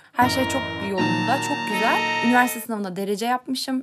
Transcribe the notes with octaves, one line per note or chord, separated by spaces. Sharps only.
A1 F#2 A#4
A#2 D#3 F#3 A5 A#5
A4 D#5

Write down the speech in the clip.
Her şey çok yolunda, çok güzel. Üniversite sınavında derece yapmışım.